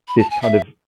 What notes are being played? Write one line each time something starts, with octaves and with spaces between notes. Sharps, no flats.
B5
A5
G#5
E5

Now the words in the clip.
this kind of